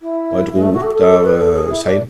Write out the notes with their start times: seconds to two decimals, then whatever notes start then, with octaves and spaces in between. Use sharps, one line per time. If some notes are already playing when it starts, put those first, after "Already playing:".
0.01 E4
0.55 G#3
0.62 A3
0.73 F#4
0.82 A4
0.93 A4
1.23 B4
1.39 A4
1.54 G#4
1.69 E4
1.85 D4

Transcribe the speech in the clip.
Og jeg dro opp der uh, seint